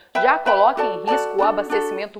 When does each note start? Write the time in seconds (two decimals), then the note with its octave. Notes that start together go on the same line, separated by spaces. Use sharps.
0.15 B4 E5 G5 B5
0.46 B4 E5 G5 B5
0.77 F#4 A4 D5 A5
1.07 F#4 A4 D5 A5
1.38 D4 F#4 A4
1.70 D4 F#4 A4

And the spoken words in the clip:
já coloca em risco o abastecimento